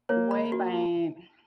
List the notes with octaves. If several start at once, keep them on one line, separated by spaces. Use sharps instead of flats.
A#3 C#5
B5
F#4